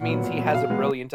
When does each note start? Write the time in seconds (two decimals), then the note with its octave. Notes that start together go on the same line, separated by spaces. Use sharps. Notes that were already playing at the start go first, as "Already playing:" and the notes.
Already playing: A#2 F#5
0.09 F#3 B3
0.24 A#2
0.38 F#3 B3
0.54 B2 F5
0.70 G#3 B3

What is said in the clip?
means he has a brilliant